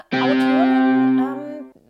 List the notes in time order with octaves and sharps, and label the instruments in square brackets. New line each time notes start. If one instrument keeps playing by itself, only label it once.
[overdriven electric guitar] C4 G4